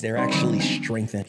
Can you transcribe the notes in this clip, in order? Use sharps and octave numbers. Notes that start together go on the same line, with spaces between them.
G3 C4 D#4 C5 D5 C6
D3 E3 F#3
B3 D4